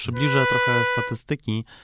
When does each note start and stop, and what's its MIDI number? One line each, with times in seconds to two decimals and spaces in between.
0.15 1.13 71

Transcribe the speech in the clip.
przybliżę trochę statystyki,